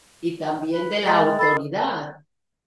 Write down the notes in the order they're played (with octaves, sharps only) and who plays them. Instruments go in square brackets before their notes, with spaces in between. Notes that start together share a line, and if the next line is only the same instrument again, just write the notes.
[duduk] B4
[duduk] G#3 [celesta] D#5 G5 A6
[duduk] A4 [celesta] B5 A6 C7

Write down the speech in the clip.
y también de la autoridad,